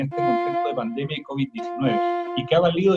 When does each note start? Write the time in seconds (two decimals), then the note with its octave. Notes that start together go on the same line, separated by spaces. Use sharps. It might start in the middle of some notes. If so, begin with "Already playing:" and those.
0.15 F4
1.58 F4
1.86 F4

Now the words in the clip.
este contexto de pandemia y COVID-19. Y que ha valido